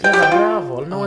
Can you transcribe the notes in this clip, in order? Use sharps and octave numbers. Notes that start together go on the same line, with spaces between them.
G5
G4
G5
F4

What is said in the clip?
Jävla rövhål. No Ja.